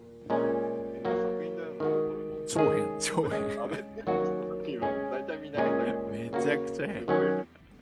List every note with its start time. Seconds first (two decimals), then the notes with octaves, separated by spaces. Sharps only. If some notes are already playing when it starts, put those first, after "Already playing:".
Already playing: A#2
0.30 A#2 G#3 C#4
1.05 F#3 A#3 F#4
1.80 D#3 G#3 F#4
2.56 D#3 G#3 C#4 G#4
3.31 G#3 C#4 G#4
4.07 D#3 F#3 A#3 C#4 F#4
4.82 G#3 C#4 G#4
5.57 A#2 G#3 C#4 G#4
6.33 C#3 A#3 F#4
7.08 D#3 F#3 C#4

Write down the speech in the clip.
変な作品だよね、これも。超変、超変。安倍先生の作品は大体みんな変だけど、めちゃくちゃす変。ごい変